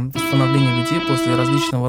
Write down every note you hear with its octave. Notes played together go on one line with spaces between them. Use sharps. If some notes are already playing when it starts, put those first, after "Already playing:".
E4
E4
E4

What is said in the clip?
на восстановление людей после различного